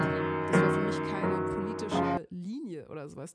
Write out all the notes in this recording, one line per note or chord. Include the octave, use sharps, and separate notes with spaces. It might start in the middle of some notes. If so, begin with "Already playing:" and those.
Already playing: F#2 D#3 F#3
F#2 D#3 F#3
F#2 D#3 F#3
F#2 C#3 F3